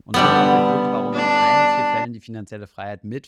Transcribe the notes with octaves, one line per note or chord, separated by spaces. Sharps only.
D3 G3 B3
D4